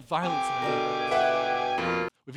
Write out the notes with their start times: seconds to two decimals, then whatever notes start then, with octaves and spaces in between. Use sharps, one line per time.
0.23 C4 G5 G#5 D6
0.62 B2 D3 A#4
1.11 B4 E5 F#5
1.78 F2 A#3 F4 A5